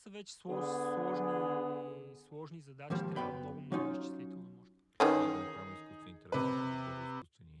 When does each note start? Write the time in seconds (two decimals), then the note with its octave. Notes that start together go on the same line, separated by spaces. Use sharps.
0.48 D3 B3 G#4
2.90 D#2 G#2 F3 G3
3.16 F#2 B3 G5 B5
3.72 F#3 C#4 D#4 F4
5.00 D#3 E3 C#4 D#4 G#4
6.32 C3 B4